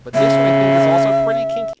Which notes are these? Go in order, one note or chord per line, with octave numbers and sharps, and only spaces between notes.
C#3 E5